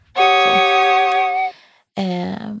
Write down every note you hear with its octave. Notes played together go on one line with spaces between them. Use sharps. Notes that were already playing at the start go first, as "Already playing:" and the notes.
G4 C#5 F#5 D#6